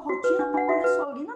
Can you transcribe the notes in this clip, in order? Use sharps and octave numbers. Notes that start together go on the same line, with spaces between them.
F#4
B4
D4
D4 F#5
F#4 E5
B4